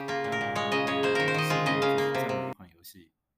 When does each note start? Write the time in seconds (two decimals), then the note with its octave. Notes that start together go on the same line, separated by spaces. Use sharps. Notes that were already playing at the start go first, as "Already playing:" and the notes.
Already playing: C#3 G4
0.08 A#3 F4
0.24 A#2
0.32 A#4
0.41 A#2
0.55 G#3 C#5
0.72 C#3 D#5
0.87 C#3 C#5
1.03 A#3 C5
1.15 D#3 A#4
1.28 C5
1.34 D#3 D#5
1.50 G#3 F4
1.66 C#3 D#5
1.82 C#3 F5
1.98 A#3
2.15 C3
2.29 C3